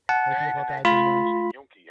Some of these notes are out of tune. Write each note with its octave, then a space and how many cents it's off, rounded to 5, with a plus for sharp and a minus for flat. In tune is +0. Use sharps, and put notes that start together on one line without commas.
F#5 +0 A5 -25
A3 -35 F4 +0 B5 +0